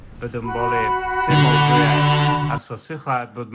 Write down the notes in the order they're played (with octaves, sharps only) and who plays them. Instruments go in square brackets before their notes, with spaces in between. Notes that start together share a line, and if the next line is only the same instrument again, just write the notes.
[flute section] F#4 B5
[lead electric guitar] D3